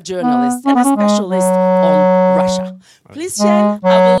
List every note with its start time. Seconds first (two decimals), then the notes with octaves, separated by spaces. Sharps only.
0.22 B3
0.66 C#4
0.76 B3
0.85 C#4
0.97 G#3
1.28 F#3
3.39 G#3
3.85 F#3